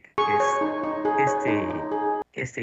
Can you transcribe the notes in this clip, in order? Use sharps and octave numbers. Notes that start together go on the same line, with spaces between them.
G#4 C#6
C#5
D#4
D#4
G#4
C#5
D#4
D#4
G#4